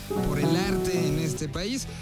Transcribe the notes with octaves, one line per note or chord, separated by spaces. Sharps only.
G#4
B2 F#3 F#4
E3 E4
F#3 F#4
B2 F#3